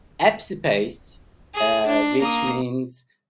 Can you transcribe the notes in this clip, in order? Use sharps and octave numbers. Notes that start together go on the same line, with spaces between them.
G#4
D4
A#3 D#6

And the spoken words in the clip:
app space, uh, which means